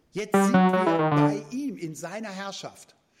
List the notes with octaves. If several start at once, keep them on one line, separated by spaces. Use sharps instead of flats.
G3
F#3
F#3
E3
D#3
D3